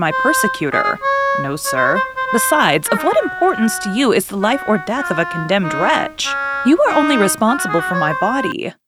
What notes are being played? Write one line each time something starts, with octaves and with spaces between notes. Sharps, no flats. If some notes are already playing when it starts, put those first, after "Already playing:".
C5
G#4
G#4
C#5
C#5
C5
C#5
C5
C5
C5
A#4
D#4
G#4
F#4
F#4
F#4
F4
D#4
C#4
D#4
F4
F#4
G#4
F#4
C#5
C5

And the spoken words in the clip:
my persecutor? No, sir. Besides, of what importance to you is the life or death of a condemned wretch? You are only responsible for my body.